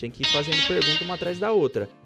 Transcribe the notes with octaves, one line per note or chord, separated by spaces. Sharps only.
D#4
C#4
D#4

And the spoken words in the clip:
tem que ir fazendo pergunta uma atrás da outra.